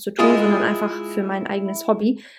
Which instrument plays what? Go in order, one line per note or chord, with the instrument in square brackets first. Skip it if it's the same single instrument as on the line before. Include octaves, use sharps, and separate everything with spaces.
[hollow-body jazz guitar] G#3 E4 F4 G#4